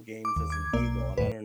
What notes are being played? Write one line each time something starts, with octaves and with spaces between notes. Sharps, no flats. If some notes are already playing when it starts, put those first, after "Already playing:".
D6
D#2
D6 G#6
B1 A#3 D5
F#1 D#2 A2 B4